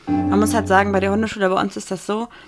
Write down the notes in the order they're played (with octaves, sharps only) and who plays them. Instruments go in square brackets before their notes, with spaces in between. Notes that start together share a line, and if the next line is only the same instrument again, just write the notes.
[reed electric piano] F#2 C4 G5 [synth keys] F#3 D4 G#4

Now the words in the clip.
Man muss halt sagen, bei der Hundeschule bei uns ist das so,